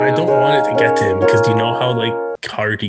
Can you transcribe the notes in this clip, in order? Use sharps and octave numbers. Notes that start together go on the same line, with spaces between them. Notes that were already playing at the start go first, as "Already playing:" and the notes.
Already playing: G#3 D#4 G#4
G#3 D#4 C#5 F5
C#4 A#4 C#5
A#3 F4 C#5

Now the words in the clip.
I don't want it to get to him because you know how like hard he